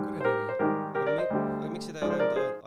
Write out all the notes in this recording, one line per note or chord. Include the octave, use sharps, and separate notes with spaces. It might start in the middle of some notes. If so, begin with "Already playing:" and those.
Already playing: G#2 G3
C5
G4 A#4
C5
G#2 D#3 G3 G4 A#4
G4 A#4
A#4 D5
C5 D#5
D2 D3 G3
G#2 F3 G#3 D5
C5
A#4 D5
G#4 C5